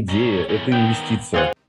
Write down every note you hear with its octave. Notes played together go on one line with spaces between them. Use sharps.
C#4 D#4
E2 C#4
D#3 B3 G5
C4 F4 G#4 F5 F#5